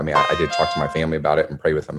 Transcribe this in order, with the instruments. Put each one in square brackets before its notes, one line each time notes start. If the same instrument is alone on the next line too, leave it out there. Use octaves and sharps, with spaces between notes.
[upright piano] C5 C6 [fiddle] D#5
[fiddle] F5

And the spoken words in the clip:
I mean I, I, did talk to my family about it and pray with them